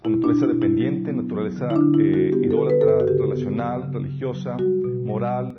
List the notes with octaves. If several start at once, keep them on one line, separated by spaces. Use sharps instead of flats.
B2 E4
D4
B2
E4
B2
E4
F#3
B3
F#3
D3
E4
D4
D3
E4
G3
F#4
B3 G4
A4
D3
B4
G2 A4
B4
F#4
C#3 G4
B3
F#3
C#3
C#3
F#3
G3 F#4
B2
G3
B2